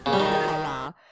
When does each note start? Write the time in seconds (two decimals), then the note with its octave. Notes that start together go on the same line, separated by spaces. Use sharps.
0.06 C#3
0.13 G3
0.20 D#3